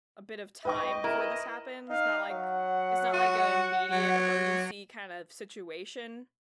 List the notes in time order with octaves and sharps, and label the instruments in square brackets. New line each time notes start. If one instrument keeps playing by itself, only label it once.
[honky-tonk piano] B4 G5 C#6 [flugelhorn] D#5
[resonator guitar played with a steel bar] E4 A#4
[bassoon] D#4 [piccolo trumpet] F5
[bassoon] F#3 [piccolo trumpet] F#5
[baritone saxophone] F#4
F#3